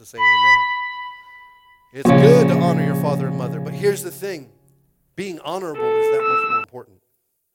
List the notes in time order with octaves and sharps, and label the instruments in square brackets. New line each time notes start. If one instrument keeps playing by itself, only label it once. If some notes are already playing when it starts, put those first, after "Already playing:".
[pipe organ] B5
[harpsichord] A#1 C#3
[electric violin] A4
E6